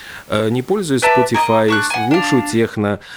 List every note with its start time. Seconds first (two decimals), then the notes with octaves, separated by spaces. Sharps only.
1.02 B4 D5 E5 A5
1.34 A#3 D#5 G#5 D#6
1.68 D4 C#6 F#6
1.90 F#5 G#5
2.11 D4 F5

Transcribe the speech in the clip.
э, не пользуюсь Spotify, слушаю техно,